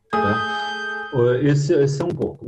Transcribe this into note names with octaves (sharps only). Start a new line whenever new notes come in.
A3 G#4 D#6 G6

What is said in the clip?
Tá? Esse, esse, é um ponto.